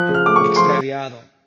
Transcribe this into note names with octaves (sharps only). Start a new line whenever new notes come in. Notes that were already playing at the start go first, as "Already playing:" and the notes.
Already playing: F3 F#6
C#3
F6
A3 D6
C#3 C#6
F3 C6